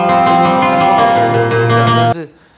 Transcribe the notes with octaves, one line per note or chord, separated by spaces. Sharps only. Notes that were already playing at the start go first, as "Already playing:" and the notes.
Already playing: F3 G3
C4
C4
G3
F4
G3
A#3
A#2
A#2
A#2
A#3
A#3